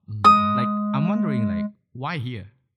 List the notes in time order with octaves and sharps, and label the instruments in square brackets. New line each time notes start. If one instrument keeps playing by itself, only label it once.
[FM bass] G#3 [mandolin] D#6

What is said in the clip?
Mhm. Like I'm wondering, like why here?